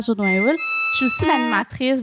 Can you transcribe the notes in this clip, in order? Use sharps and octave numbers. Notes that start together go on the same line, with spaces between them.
C7
E6
D#4